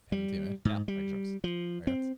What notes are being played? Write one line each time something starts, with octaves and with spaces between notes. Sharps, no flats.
G3
G#2
G3
F3
C4